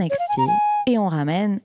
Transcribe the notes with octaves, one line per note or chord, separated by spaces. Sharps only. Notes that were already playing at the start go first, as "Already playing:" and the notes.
C#5
F5
G#5
A#5
G#5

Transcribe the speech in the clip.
expire et on ramène